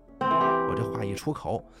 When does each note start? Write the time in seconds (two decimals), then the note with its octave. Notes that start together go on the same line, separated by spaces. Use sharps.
0.21 C4
0.31 E3
0.41 G4